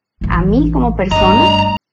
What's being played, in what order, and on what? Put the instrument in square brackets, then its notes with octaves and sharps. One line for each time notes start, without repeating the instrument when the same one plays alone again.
[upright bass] A1 E3
[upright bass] G2 A3 [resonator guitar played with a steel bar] D4 D#5 [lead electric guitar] A#5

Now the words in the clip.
a mí como persona